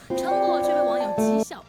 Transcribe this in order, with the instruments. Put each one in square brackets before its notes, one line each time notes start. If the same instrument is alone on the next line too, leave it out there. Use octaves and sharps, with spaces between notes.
[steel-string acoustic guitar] C4 [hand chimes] F4
[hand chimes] D5 G5
F4
D5 G5
F4
D5 A5
[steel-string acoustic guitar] A3 [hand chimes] F4